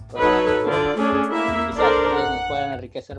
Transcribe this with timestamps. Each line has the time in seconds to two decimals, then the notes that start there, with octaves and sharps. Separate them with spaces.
0.19 F#3 D#4 A4 B4 C#5
0.65 D3 F4 D5
0.97 A3 C#4 D4 G#4
1.29 A#3 E4 E5
1.75 D4 A4 A#4 C5 D5
2.14 F#5